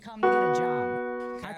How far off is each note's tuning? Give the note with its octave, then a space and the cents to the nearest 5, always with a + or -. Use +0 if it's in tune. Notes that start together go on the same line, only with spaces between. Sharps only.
B3 -20 F#4 +0